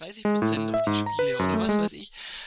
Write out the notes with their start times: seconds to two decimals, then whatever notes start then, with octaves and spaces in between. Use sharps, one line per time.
0.25 G#3
0.42 A2
0.57 A2
0.74 E5
0.87 G#2
1.06 A#5
1.19 B4
1.39 F#2
1.54 A3
1.69 G#3